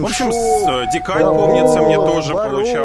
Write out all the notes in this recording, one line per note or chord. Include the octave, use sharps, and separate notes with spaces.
F#5
D#3 B4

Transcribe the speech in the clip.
В общем, э, Дикань, помнится, мне тоже получал.